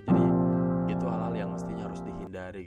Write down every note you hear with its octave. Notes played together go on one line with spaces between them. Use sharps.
C2 A#2 F3 C4